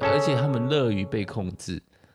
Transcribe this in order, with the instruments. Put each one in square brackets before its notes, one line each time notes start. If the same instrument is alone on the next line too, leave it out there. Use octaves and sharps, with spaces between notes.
[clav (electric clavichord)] C#3 C#4 A4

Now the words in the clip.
对，而且他们乐于被控制，